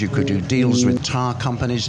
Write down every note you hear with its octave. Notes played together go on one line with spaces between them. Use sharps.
C#3
B2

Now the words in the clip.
You could do deals with tar companies.